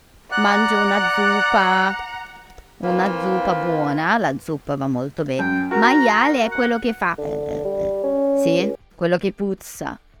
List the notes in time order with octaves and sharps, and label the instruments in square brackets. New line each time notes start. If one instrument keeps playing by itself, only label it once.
[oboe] D5 [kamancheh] F#5 A#5 [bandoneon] F#6
[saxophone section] E3 A#3 C4 F4
[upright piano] F#2 [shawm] G5
[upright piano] F#4 A#4 [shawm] A#5
[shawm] F#5
[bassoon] D3
G3
C#4
C#2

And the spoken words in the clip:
Mangio una zuppa. Una zuppa buona. La zuppa va molto bene. Maiale è quello che fa. Sì, quello che puzza.